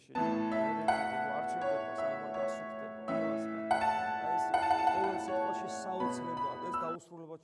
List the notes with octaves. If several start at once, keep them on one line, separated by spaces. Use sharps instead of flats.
A2 E3 B3 A5
E5
F#5
C#5
E5
C#5
A2 E3 C#4 E5
F#5
A5
F#5
A5
F#5
A5
F#5
A5
F#5
C#5
B2 B3 B5
B5
E6